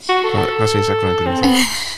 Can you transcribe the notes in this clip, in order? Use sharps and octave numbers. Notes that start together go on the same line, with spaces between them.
F#4
A4
A4
C4
B3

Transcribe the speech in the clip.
Hvað, hvað segir sakfræðingurinn við því?